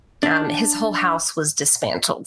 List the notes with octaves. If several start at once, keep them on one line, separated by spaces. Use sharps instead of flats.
D4